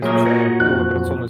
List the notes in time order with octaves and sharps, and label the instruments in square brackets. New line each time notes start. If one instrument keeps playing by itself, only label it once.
[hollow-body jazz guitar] A#2 A#4 [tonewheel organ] F#3 A3 G#4 [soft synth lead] C#5
[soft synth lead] F#4 [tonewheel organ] C#5 D#5 F#5
[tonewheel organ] F2 F3 [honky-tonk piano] F#6